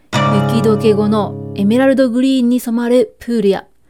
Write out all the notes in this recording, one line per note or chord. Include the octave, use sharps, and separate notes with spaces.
G#2 C#3 D5